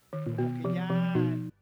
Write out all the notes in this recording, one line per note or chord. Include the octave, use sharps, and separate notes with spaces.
D#3
A#2
B2 B3
C3 F3
C3 F3
B2 D#4